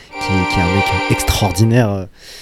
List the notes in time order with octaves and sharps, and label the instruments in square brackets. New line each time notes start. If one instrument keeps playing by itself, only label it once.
[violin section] D4 G4 A#4 C5 G5 D7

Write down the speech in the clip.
qui qui est un mec extraordinaire.